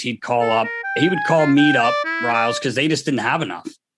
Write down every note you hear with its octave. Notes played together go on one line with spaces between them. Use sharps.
A4
A#4
G5
G#5
F4
G5
D5
E4
D5